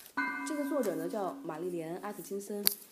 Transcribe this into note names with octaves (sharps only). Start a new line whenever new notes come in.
C#4 B5 D6 F#6 G6 C7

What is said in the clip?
这个作者呢叫玛丽莲阿特金森，